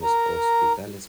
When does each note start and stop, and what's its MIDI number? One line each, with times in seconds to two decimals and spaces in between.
0.03 0.73 70
0.03 0.73 82